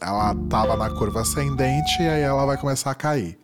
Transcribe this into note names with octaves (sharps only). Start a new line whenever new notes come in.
G1 D2 F3
C5 D6
F#5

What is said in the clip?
Ela tava na curva ascendente e aí ela vai começar a cair.